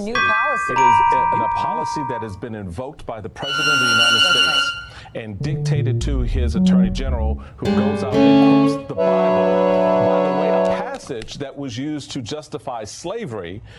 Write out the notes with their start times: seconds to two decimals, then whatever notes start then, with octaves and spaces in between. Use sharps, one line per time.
0.15 C#6 D6 G6 G#6 B6 D#7
0.76 A#5 B5 D7
3.48 F6 F#6
5.40 D3
5.53 D3
5.75 A#2
6.01 A#1
6.18 D#1
6.35 D2
6.55 F#3
6.85 E1
7.07 C#2
7.19 C#2
7.65 G2 G3 G#3
8.13 D3 A3 C#4
8.97 F#3 D4 B4 C#5 E5